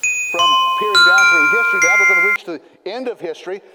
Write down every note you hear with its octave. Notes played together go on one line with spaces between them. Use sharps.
D#7
C6
F6
D7
C7